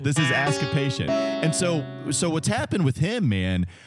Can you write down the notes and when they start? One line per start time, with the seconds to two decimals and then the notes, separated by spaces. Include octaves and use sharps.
0.16 E3
0.47 C#4 G4
1.08 F#3 G#3 C#4 E5
1.59 C3